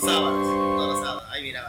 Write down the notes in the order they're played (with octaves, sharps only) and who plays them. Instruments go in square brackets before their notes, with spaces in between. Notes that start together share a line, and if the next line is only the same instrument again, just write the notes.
[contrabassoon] G2 [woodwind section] C5 C6 C#6